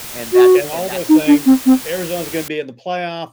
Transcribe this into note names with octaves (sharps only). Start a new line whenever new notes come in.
F#4
D#4
D4
C4
C4